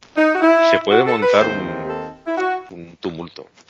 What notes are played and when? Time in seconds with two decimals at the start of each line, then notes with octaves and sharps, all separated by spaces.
0.17 D#4
0.35 F#4
0.41 E4
0.90 F#4
1.07 A4
1.22 B4
1.39 D#2 D#3 A3 C4 C5
1.85 G4
1.88 A4
2.27 E4
2.37 F#4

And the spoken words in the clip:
se puede montar un, un tumulto,